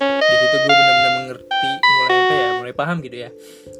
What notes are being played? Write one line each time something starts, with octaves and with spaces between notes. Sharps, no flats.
C#4
D#5
F5
G5
B5
F#4